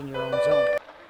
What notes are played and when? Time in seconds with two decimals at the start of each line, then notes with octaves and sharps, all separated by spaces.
0.14 B4
0.32 D5
0.51 D5